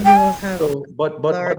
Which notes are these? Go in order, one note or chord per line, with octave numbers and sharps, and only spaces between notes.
G5
G#5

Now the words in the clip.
You'll have. So, but but large...